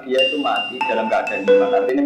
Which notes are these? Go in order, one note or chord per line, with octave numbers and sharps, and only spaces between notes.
F7
F7
A5
E7
B4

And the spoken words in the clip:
dia itu mati dalam keadaan iman. Artinya